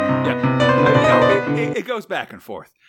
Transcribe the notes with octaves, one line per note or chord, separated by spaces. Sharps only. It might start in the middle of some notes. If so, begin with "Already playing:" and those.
Already playing: G2 C4 D#5
C3
B3
C3
B3 D5
C5
D3 B4
C5
B2 D5
D#5
B3 C5
D5
B3 B4
D3